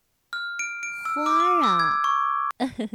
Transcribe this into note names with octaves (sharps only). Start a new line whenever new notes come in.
F6
D7
D7
E6
D6
D6
E6
G#6
C#6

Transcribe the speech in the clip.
花儿啊，